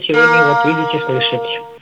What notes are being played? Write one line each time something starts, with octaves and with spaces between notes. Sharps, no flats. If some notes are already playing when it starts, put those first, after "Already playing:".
A#3